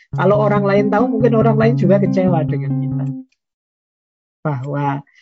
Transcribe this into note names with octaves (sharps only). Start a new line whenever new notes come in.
C#3
C#3
G3
C4
C4
C#3
C#3
C#3
G3
C4
C#3
C#3
C4
C#3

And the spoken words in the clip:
Kalau orang lain tahu mungkin orang lain juga kecewa dengan kita. Bahwa